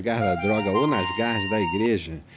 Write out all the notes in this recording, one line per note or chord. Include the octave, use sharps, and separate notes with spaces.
F5
G5
A#5
C6
A#5